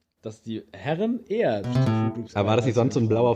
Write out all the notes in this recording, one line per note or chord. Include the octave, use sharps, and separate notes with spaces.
B2
C3
A2